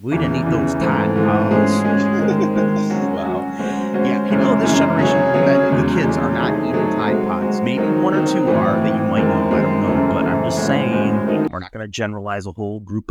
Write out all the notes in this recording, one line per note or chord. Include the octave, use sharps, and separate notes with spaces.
E2 C#3 E3
E2 C#3 E3
G#2 E3 A3 C4
G#2 E3 A3 C4
G#3 C#4 G#4
G#3 C#4 G#4
D#3 G#3 C4
D#3 G#3 C4
F#3 C#4 F#4
F#3 C#4 F#4
G#3 C#4 F#4 C5
G#3 C#4 F#4 C5
F#2 C#3 E3 G#3 C#4
F#2 C#3 E3 G#3 C#4
C#3 F#3 C#4 G#4 C#5
C#3 F#3 C#4 G#4 C#5
E2 C#3 G#3 C#4
E2 C#3 G#3 C#4
C3 F#3 A3 D#4 G#4
C3 F#3 A3 D#4 G#4
G#3 C4 F#4
G#3 C4 F#4
D#3 F#3 C4 D#4
D#3 F#3 C4 D#4
A2 E3 C4
A2 E3 C4
F#2 D#3 G#3 C4
F#2 D#3 G#3 C4
F#2 C#3 E3 A3 C4
F#2 C#3 E3 A3 C4
A2 G#3 C#4 F#4 C5
A2 G#3 C#4 F#4 C5
D#3 A3 C4 D#4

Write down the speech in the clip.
We didn't eat those Tide Pods. Wow. Yeah, uh, people in this generation, that the kids are not eating Tide Pods. Maybe one or two are that you might know. I don't know, but I'm just saying we're not going to generalize a whole group